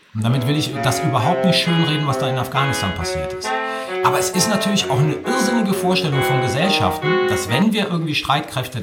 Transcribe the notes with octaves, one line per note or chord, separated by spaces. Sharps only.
E2
C#3 F#3
C3
E3 G#3 C#4 G#4
C3
E3 G#3 C#4 G#4
F#3
A3 C4
F#3
A3 C4
F#2
E3 G#3 C4 F#4
F#2
E3 G#3 C4 F#4
D#3
G#3 C4 F#4
D#3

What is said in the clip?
Und damit will ich das überhaupt nicht schönreden, was da in Afghanistan passiert ist. Aber es ist natürlich auch eine irrsinnige Vorstellung von Gesellschaften, dass wenn wir irgendwie Streitkräfte